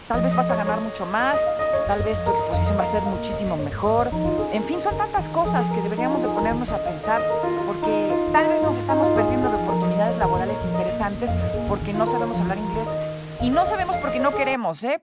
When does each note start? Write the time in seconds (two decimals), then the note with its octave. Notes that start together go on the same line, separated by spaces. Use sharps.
0.14 F3 D#5
0.31 D#5
0.49 C#5
0.67 C#5
1.20 D#5
1.33 D#5
1.46 F5
1.59 D#5
1.73 C#3 C#5
1.87 A#2
1.99 G#2
2.12 F2
2.26 G#2 A#4
2.39 D#5
2.52 F2 F5
2.66 D#5
2.79 F2 F5
2.97 G#2
3.05 F5
3.14 A#2
3.32 C#3 D#5
3.46 A#2
3.58 G#2 C#5
3.72 G#2
3.85 G#2 D#5
3.98 C#3 C#5
4.11 F3 D#4
4.24 D#3 F4
4.38 C#3 G#4
4.55 A#4
4.73 D#5
4.91 C#3 A#4
5.17 D#3
5.44 F3 G#4
5.57 G#4
5.70 A#4
5.84 G#4
5.97 D#4
6.10 F4
6.24 G#4
6.37 A#4
6.42 C#3
6.51 D#3
6.68 C#3 D#5
6.86 D#3 F5
7.03 D#5
7.16 D#5
7.30 A#4
7.43 F4
7.57 F4
7.82 D#4
8.10 F4
8.27 D#3
8.36 D#4
8.62 G#2 F4
8.89 D#4
9.02 F4
9.15 G#2 G#4
9.29 G#2
9.42 C#3 G#4
9.56 F3
9.68 F3 A#4
9.82 D#5
9.95 D#5
10.08 C#5
10.21 D#3 A#4
10.35 A#2
10.48 C#5
10.61 F3
10.74 D#5
10.88 A#2
11.01 C#3
11.14 A#2
11.27 F2 F5
11.41 G#2 D#5
11.54 A#2 G#4
11.67 C#3
11.81 D#3
11.94 F4
12.07 A#4
12.20 C#5
12.33 F3 F5
12.47 D#3
12.60 F3
12.73 D#3
12.86 D#5
13.40 C#3 F5
13.52 C#3 D#5
13.66 C#3 F5
13.79 D#3 F5
13.92 D#3 F5
14.01 F3
14.06 D#3 D#5
14.19 C#5
14.33 G#4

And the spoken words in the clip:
Tal vez vas a ganar mucho más, tal vez tu exposición va a ser muchísimo mejor. En fin, son tantas cosas que deberíamos de ponernos a pensar porque tal vez nos estamos perdiendo de oportunidades laborales interesantes porque no sabemos hablar inglés y no sabemos porque no queremos, ¿eh?